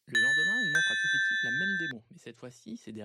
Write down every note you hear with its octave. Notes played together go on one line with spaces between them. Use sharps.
A6
G6